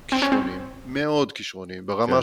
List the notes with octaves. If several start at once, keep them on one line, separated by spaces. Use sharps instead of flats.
C4
C#4
C4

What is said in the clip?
כישרונים, מאוד כישרונים, ברמה כן.